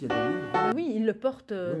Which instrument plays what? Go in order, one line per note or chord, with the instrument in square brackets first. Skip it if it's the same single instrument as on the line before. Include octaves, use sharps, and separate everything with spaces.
[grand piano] D4 F#4
F#4 A4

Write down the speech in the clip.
Il y a Daniel, voilà. Ben oui, il le porte euh, Ouais.